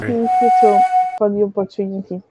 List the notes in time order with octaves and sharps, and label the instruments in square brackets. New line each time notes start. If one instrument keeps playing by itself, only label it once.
[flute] F#5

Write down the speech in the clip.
Thank you too for the opportunity.